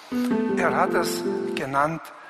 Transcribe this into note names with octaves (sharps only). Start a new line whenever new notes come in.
B3
A3
G3
G3
F3
G3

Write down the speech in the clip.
Er hat es genannt